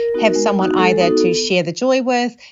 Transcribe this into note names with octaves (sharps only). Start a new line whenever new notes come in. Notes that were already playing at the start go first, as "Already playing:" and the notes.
Already playing: A#4
B3 D#4 F#4
G#3
B3 D#4 F#4
G#3 A4
B3 D#4 F#4
B3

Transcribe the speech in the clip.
have someone either to share the joy with